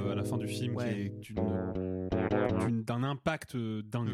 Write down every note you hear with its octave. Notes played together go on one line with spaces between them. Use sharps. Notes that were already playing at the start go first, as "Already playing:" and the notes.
Already playing: G#2 B2
F#2 A2
F#2
F#2 A2
G#2 B2
F#2 A2